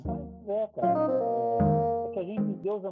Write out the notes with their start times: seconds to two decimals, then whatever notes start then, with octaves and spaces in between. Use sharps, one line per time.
0.05 D#2 D#3 F#3 A#3
0.81 A#2 F#3 C#4 F4
0.95 D#4
1.08 C4
1.21 A#3
1.59 F2 D#3 G#3
2.37 D#3 G#3 C4